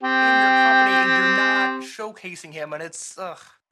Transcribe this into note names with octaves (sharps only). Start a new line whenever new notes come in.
C4 G4